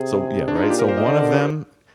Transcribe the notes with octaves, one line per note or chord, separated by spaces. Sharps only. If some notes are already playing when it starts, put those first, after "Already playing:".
Already playing: C3 G#4
D4
D#4
F4
A#2 G4
A#4
C5
D#5
D3 D5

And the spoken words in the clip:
so yeah right? So one of them